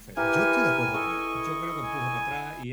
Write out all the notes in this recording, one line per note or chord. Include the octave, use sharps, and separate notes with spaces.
E3 G4 A#4 G#5
A4 D#5 C#6
G#5